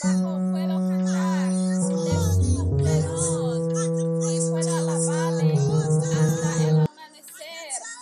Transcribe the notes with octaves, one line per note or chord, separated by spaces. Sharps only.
F#3
E3
F#2
E2
F#2
C#3
D#3
E3
D#3
C#3
D#3
D#3
E3
D#3
E3
E3
D#3